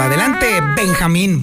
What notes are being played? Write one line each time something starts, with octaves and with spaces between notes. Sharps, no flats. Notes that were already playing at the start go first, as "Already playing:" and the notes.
Already playing: D4
F#4
A4
G#4
C#5
C#5